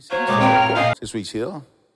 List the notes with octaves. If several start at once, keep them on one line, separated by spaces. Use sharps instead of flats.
F#3 F4 C5 C#5
A#2 G#3 D6
C4 A#4 B4 G5
A2 A#5 F6
A#2 G#4 C5 D#5 F5